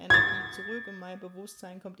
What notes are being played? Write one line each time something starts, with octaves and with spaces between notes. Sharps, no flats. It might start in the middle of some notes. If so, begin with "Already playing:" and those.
G#6 A6